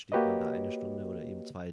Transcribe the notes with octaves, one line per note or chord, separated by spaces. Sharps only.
A#3 F#4 G4 B4 C#5 D#5